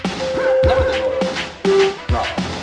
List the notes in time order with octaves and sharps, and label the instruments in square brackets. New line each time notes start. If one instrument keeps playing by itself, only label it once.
[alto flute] C5
G4